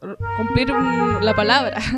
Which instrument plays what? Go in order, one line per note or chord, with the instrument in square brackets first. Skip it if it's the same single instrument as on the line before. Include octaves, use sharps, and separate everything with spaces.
[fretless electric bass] G2 [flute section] A#4
[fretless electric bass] C4
[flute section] G#4
[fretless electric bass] F3 [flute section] A#4
[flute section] G#4
[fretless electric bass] G2 [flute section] A#4
[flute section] C5
[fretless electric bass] C4 [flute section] C#5
[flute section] D#5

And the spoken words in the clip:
cumplir un- la palabra.